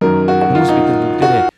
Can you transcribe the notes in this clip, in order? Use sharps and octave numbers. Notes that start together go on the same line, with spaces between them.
F#2 D#3 F#3 A#4
F#4
F#4
F4
D#4
F#4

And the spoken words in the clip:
Хүмүүс бид нар бүгдээрээ